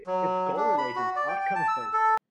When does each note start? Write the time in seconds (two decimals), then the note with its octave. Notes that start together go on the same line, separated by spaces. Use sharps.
0.06 F#3
0.57 D4
0.78 B5
0.96 F#4
1.16 D5
1.29 G5
1.41 G5
1.56 A5
1.68 E6
1.93 A4